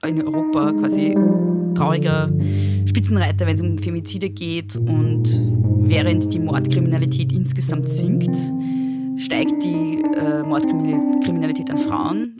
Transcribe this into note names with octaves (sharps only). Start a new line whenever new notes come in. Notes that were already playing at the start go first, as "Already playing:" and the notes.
D#4
D#4
G#3
G3
G3
F3
D3
G2
G2
G#2
A#2
G#2
G2
G#2
G#2
C3
D#3
F3
C4
D#4
D4
D#4
D4
D#4
C4
D4
D4
D#4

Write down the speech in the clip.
in Europa quasi trauriger Spitzenreiter, wenn es um Femizide geht. Und während die Mordkriminalität insgesamt sinkt, steigt die äh, Mordkriminalität an Frauen,